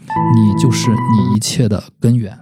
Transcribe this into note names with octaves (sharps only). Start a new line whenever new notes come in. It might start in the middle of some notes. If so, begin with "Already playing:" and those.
A5
A2 E3 B5
A2 E3
B2 B5
B5
B2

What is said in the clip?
你就是你一切的根源。